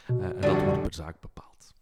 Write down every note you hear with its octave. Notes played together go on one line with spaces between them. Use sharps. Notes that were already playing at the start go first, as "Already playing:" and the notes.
B2
F2 D3 G3 D4 F#4